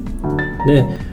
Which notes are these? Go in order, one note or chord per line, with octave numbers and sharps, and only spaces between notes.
D2
A6
A#5
D#1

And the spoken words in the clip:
で